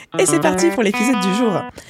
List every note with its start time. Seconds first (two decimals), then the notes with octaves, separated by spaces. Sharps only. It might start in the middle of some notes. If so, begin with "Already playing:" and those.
0.14 E3
0.28 D3
0.43 F#3
0.58 G3
0.94 B3
1.13 B3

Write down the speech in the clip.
et c'est parti pour l'épisode du jour.